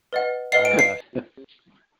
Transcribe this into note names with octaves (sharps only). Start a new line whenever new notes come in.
B4 D#5 F#5
B4 D#5 F#5 C7
D7
C7